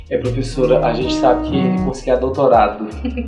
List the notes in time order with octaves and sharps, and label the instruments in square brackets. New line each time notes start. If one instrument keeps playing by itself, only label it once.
[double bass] A#2
D#3
D#4
D#3 F#3